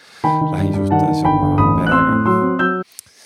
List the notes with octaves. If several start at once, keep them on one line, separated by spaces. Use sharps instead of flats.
D#3 G5 B5
D#3
G2
G2
D#3 F#5 A5
D#3
G1 G5 B5
G1
A1 B5 D#6
A1
F#6
C4 C6 E6
A2
F#3 C6 E6
C4
F#3 E6 G6